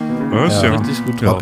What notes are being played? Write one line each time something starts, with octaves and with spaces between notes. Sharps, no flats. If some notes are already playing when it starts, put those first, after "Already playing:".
Already playing: D#3 A#3
B2
C#3
D#3
A#2 B3